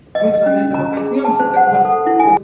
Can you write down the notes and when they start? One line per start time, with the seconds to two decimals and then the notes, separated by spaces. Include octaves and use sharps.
0.15 D#5
0.46 C#4
0.74 A#5
0.97 G#4
1.25 A5
1.40 C5
1.56 F#5
1.85 A4
2.06 E4
2.20 G#5